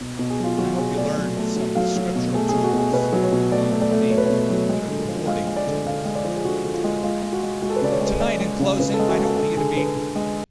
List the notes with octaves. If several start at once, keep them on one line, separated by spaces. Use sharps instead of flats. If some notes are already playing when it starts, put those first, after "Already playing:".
B2
B2
G#4
F#3 F4
F#3 F#4
B2 G#4
A3 D5
F#3
A3
F#3
F#3 F5
F#3
B2
A3 G#4
B2 G#4
F#4
B2 G#4
B2 B4
F#3
C#5
B2
A3 D5
A3
D5
A3
A3 C#5
B4
B2 C#5
F#3
G#3
D3
F3
G#3 F5
G#3
D5
D3
D3 F5
G#3
D5
F3
G#4
D3 F#4
D3
F4
G#3
G#3 F4
G#3
F#4
G#3
G#3 F#4
A4
B4
C#3 D5
C#5
G#3
B4
G#3 D5
G#3
C#3
C#3 B4
A4
G#3
F#4
G#3 A4
D3 A4
D3 G#4
D3 B4
D3
G#3